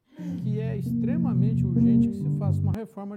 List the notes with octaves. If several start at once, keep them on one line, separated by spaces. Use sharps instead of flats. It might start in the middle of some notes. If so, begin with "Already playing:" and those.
F3
C3
E2
A#3
F3
C3
E2
A#3
G3
D3
G2